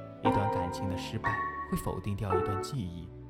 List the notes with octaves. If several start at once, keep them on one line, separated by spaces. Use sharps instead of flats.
C4 A#4 G5 A#5 B5
C#6 A6 A#6
F#4 A4 E6